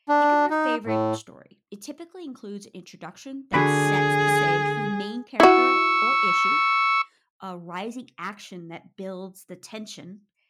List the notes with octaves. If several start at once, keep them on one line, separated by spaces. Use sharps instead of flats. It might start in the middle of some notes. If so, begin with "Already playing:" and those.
D4
D#4
A2
D3 F#4 G#4 B5
E4 F#4 C#6 E6